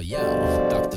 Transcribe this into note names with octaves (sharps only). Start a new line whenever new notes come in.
B2 D3 F3 G3 C5 D5